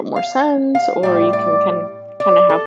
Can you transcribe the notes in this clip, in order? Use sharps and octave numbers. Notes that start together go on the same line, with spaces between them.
F5
F5
A2 G3 D5
D5
D5
A4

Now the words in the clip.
bit more sense, or you can kind of kind of have